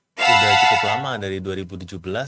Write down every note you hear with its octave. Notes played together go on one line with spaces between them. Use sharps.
F5 F#5 A5 B5 E6